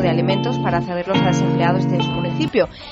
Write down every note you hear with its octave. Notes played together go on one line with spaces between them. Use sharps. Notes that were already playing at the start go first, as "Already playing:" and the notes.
Already playing: C#3 F3 A#3 D4 G4
A4
C#3 E3 A#3 C#4 A#4
A4